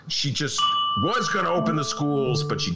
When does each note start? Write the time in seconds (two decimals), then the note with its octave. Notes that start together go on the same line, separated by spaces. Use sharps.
0.58 D6 F#7
1.57 A3
2.26 D3